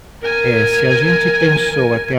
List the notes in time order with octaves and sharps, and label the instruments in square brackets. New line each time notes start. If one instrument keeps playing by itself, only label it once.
[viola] A#4 G#5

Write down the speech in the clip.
é: se a gente pensou até